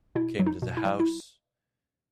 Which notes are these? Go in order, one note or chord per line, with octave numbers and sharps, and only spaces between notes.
B2 E4
F#3
D#4
B2
E4
F#3
E4